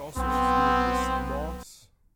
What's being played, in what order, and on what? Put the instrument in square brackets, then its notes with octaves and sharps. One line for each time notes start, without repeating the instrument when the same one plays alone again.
[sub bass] B1 [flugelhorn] B3 [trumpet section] C4